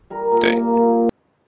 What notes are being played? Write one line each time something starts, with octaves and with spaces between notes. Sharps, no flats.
G3 A#4
A#2
A#3
A#2